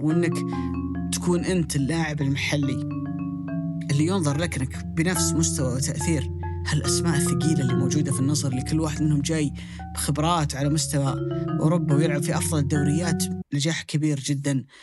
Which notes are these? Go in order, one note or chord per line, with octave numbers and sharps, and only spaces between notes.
B2 F3 F4
C#4
E2 C4
C#4
F3
D2
E3
G2
D3 D4
C#4
F3
C#4
E3 C#4
G#2
E2
F3
F2 E3 E4
D3
F2
F2
B2 F3 F4
F3 F4
B2
F#3 F#4
F#4
A2 F3 F4
A2
D2
F3
D#2
D#2
D2
C#3
C#3 E4
F4
E3 E4
D#3 F3 D#4
D#3 F3 F4
F#2
F3 F#3 F#4
F#3 F#4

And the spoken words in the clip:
وإنك تكون أنت اللاعب المحلي اللي ينظر لك إنك بنفس مستوى وتأثير هالأسماء الثقيلة اللي موجودة في النصر اللي كل واحد منهم جاي بخبرات على مستوى أوروبا ويلعب في أفضل الدوريات نجاح كبير جدا